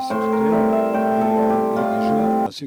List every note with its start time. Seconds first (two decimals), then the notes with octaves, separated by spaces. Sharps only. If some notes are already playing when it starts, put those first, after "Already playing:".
Already playing: C4
0.10 A2 C5
0.32 A#4
0.52 G3 C4 E5
0.73 E5
0.94 A2 G5
1.21 A4
1.36 G3 C4
1.49 G4
1.76 A2 F4
2.05 F4
2.18 G3 C4